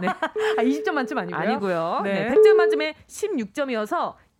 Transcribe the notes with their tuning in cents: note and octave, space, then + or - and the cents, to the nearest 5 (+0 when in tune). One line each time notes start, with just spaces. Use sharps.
A4 -30
A4 -40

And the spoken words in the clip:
네. 아, 20점 만점 아니고요? 아니고요. 네. 네. 100점 만점에 16점이어서